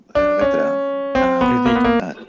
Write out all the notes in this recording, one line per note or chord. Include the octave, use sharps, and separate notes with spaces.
D4
C#4
C4
B3
A#3
B3
A#3